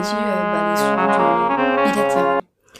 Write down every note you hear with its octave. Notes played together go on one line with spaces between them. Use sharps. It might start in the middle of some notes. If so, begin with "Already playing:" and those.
Already playing: G#3
C#3
F#3
G#3
A#3
C#4
C#3 C4
C#4
C#3 C#4
F4